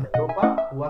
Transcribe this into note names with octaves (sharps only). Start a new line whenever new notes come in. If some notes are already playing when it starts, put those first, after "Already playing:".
B2 D#5 F#5
E5 G#5
A3 C#4 E4 D#5 F#5
E5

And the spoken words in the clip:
En Europa,